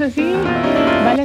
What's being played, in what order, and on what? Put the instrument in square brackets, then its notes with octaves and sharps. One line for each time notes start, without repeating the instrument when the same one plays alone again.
[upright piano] A#3 C4
E2
B2 F4
E4
G3 C#4 D#4
D4 E4
A#3
D#4 F4